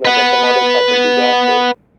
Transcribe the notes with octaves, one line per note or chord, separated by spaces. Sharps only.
B4 F#5